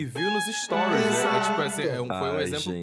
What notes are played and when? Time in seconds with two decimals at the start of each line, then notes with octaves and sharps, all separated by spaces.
0.16 G#5
0.69 G3 G#3 E5 F#5 A5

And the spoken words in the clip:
e viu nos stories. É- É, tipo assim, é um- foi um Ai, exemplo gente.